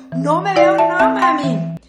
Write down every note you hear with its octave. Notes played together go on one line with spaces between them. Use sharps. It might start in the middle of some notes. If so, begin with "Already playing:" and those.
Already playing: C4
E3
E4 D5 G5
E5 A5
C4 E5 A5
G5 C6
E3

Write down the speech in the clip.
No me veo, no, mami.